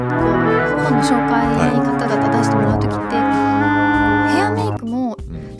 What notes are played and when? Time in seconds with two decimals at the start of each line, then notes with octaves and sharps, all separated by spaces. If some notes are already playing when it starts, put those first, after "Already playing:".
Already playing: B2
0.08 E3 D4
0.21 E4
0.34 F#4
0.46 A4
0.59 D3 B4
0.76 B4
0.92 C#4
1.60 C#3 B3
2.09 A2 C#4
2.60 G#2
3.10 C#4
3.61 D4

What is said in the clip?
こう本の紹介はい。方々出してもらう時って、こうヘアメイクもうん。